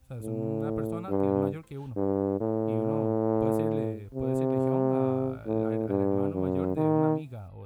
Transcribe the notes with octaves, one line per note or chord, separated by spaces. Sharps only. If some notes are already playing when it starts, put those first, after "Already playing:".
A2
G2
G2
A2
C3
A2
G2
F#2
D#3